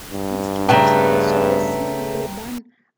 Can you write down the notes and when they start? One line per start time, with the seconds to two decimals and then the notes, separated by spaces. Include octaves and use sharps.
0.12 G2
0.69 C#3 A3 B3 G5 A#5